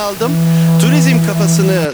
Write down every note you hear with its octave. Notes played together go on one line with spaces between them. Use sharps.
E3
E3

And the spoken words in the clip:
aldım. Turizm Kafasını